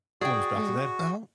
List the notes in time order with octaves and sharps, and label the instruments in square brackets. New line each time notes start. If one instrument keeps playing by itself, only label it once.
[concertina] F#4 [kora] G#4 [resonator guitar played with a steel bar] D5 G5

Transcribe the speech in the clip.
Bonusbrettet Mm. der.